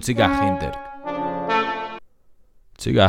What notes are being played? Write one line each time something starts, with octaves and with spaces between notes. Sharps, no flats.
C#4
F2 C#3 F3 D4
A3